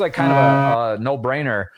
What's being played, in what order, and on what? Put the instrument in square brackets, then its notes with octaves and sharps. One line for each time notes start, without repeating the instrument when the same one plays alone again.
[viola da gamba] C#3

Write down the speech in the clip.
like kind of a, a no brainer.